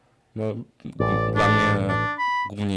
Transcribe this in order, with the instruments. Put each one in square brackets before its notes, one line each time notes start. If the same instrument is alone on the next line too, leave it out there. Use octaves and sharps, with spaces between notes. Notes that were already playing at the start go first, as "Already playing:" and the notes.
[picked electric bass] A1 [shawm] D5
[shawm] D4
D4
B5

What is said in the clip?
No, dla mnie głównie